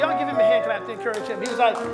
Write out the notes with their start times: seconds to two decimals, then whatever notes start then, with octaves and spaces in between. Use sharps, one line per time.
0.08 F#5
0.35 E5
0.60 D5
0.78 F#4
0.95 G4
1.07 B4
1.12 A4
1.38 B4